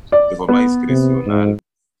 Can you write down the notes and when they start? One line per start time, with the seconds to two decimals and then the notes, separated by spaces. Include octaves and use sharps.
0.12 D5
0.49 B3
0.89 C3
1.26 G#2